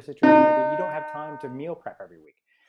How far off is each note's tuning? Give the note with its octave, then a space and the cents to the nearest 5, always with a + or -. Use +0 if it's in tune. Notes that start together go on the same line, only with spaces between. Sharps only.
D#4 -35